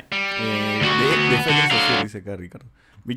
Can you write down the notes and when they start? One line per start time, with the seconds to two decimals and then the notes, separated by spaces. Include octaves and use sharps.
0.12 G3
0.81 D2 F#4
1.12 B3
1.50 D3 F#4
1.71 D3 F#3 F5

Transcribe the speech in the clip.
sí. Eh, de Defender Saussure, dice acá Ricardo.